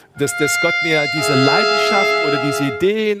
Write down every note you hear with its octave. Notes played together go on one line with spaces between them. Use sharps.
F5
G#4 E5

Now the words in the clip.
dass, dass Gott mir diese Leidenschaft oder diese Ideen